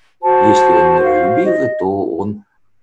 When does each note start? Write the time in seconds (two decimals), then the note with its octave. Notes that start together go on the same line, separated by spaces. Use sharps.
0.22 F#4 C5 A5
1.03 F5
1.44 D#5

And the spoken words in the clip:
если он миролюбивый, то он